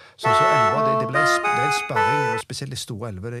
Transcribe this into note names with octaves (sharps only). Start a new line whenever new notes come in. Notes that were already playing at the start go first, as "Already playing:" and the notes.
F#4 A4 E5
A3
F4 D#5
G#4 F#5 D#6
A4 B4